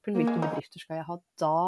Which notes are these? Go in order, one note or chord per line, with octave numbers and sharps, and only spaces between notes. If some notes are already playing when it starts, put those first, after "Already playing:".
A#3
G#3
D#4